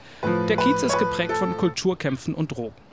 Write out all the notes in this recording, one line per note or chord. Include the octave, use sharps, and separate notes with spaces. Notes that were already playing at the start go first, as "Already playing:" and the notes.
A2 F3 B4
B4
C#5
B4
A4